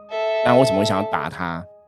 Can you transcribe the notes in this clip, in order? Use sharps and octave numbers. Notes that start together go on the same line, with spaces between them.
A4 E5